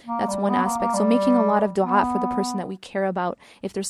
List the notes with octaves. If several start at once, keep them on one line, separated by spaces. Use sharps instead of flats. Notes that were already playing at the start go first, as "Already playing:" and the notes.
A#3
G3
B3
A#3
A#3
G3
B3